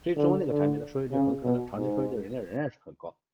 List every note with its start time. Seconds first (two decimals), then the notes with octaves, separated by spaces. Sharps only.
0.17 D3
0.49 D3
1.12 C#3
1.43 B2
1.75 G#2